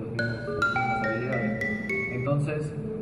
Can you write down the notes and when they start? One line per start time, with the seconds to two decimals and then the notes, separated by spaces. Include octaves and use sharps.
0.19 D5 F#6
0.47 G#4
0.62 F6
0.76 G5
1.04 C#5 A#6
1.33 F5 B6
1.61 G#4 B6
1.89 G4 C#7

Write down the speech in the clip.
los las mismas habilidades. Entonces,